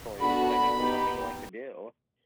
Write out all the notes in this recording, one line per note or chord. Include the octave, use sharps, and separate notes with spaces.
B3 D4 F#4 A4 B5
B5
B3 D#4 G4